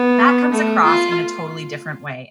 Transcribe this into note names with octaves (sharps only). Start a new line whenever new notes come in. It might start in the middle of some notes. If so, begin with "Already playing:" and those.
Already playing: B3
A3
F4